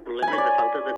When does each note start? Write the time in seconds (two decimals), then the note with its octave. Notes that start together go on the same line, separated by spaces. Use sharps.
0.22 G#5
0.28 B5
0.33 C#5
0.38 D5